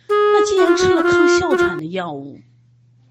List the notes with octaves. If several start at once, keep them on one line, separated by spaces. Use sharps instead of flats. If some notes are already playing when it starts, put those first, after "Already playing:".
G#4
F#4
F4
F#4
E4
F4
F#4
F4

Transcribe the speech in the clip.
那既然吃了抗哮喘的药物，